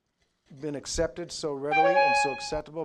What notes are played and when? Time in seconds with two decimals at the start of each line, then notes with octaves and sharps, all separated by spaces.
1.71 G5
1.83 C#5
1.95 G#5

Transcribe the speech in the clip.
been accepted so readily and so acceptable